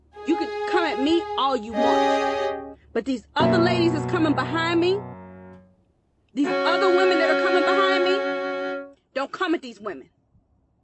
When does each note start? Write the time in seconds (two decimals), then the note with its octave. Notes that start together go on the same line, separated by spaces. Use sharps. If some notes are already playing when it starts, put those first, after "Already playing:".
0.18 G#4
1.74 C#4 G4 G#4 D#5
3.40 F#2 B2 A#3 E5
6.45 C#4 F#4